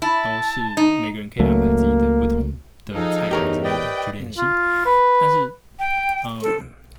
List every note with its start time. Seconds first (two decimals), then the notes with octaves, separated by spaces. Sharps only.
0.02 E4 A5
0.77 D#4
1.39 C#2 F#3 A3 A#3
2.95 F3 D#4 G#4 A4 F5
3.31 E2 A3 G4 A#4 C#5
3.64 B4 D5 D#5 G5
4.38 F4
4.86 B4
5.79 G5
6.42 A4